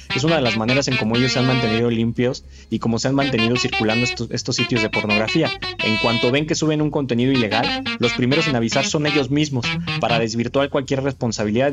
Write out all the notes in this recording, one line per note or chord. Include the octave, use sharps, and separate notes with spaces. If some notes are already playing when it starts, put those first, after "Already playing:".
G3
F#3
G3
G#3
A3
A#3
C4
F4
F#4
G4
F#4
F4
E4
E4
F4
F#4
G4
F#4
E4
D#4
C#4
C#4
C4
A#3
A#3
G#3
A3
G#3
G3
E3
D#3
D#3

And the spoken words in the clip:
Es una de las maneras en cómo ellos se han mantenido limpios y cómo se han mantenido circulando estos, estos sitios de pornografía. En cuanto ven que suben un contenido ilegal, los primeros en avisar son ellos mismos para desvirtuar cualquier responsabilidad.